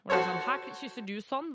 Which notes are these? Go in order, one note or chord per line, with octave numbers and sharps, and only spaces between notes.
F#4 A4 C5 C#5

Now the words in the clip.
Hvor det er sånn Her kysser du sånn?